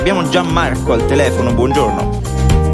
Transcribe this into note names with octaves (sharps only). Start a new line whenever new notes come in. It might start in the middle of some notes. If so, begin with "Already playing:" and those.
Already playing: C5
C2
F2
F2
F2 A#4
G#4
F2 A#4
C5
G#2 C5
G#3
G#5
G#3 G5